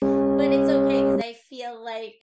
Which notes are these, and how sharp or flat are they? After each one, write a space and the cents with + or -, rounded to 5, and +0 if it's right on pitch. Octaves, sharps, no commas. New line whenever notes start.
G#3 -45 C#4 -25